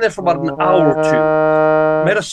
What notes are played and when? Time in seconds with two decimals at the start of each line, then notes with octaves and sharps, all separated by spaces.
0.21 C#3
0.58 D#3
0.95 D#3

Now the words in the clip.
there for about an hour or two. Made us